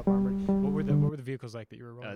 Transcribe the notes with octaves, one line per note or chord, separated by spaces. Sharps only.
G3
G3
D3